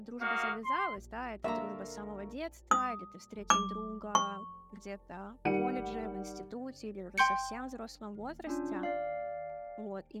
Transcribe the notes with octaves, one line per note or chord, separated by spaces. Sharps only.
A#3 F#4 D#5 F5
C6
D3 A#3 A#4 E5 F5 A#5 C#6
D#6
D6
C#6
D#3 G3 F#5 C#7 D#7
G5 C6 G6 C#7
C#4 D4 F4
D5 F5